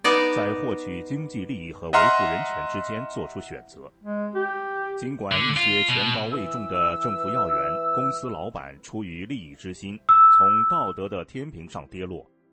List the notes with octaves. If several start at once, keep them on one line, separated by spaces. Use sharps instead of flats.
B3 D#4 D5
D#5 E5 F#5 A#5 C6 F6
G#3
G4
D3
F4
B2
E3 E5 E6
E6